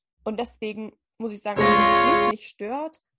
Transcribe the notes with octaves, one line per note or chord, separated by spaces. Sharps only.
F1 G#3 F4 C#5 A#6